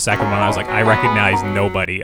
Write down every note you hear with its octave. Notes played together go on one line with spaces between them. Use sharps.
F#2
A#3 C#4
D#3
D#4
B2 C#4 E4
F#3
B3 E4 G#4
C#5
B2 G#4 B4
B2
F#4 A#4
F#3